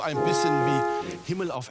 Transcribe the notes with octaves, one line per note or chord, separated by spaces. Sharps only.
C#2 C3 D#3 F4 G#4
F#1 F#2 F3
G#1 F#2 F3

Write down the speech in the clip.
ein bisschen wie Himmel auf